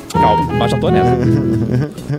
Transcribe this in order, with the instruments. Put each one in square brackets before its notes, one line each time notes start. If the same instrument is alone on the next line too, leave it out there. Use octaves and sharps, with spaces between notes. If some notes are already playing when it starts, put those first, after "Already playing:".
[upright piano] E2 [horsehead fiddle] A#4
[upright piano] B2 G#3 [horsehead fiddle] G#4
[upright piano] E2 [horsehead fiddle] F#4
[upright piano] B2 G#3 [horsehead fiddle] E4